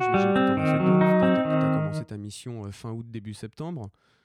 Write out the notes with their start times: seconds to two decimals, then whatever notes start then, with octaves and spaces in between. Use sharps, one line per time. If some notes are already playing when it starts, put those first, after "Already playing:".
Already playing: F#4
0.14 G3
0.36 C4
0.57 D#3
0.80 F#3
1.01 D#4
1.23 C4
1.45 D#3